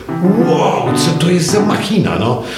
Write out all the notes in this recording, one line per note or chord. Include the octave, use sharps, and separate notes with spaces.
C3 E3
D3 F3
E3
D3 F3
B2 D3
A2 C3
B2 D3
A2 C3